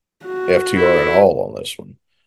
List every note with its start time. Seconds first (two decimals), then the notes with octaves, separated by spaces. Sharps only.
0.26 F#4
0.77 E4 A4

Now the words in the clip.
FTR at all on this one.